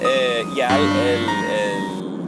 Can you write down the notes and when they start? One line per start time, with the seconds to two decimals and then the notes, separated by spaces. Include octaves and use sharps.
0.05 D#6
0.69 G2
1.28 A#5